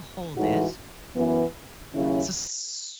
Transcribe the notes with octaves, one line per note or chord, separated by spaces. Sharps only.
A2 E3 G#3 D#4 F#4
F#2 E3 B3
D#2 C#3 F#3 C#4 E4